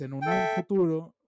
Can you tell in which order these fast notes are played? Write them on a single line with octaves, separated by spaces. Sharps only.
G5 A4 E5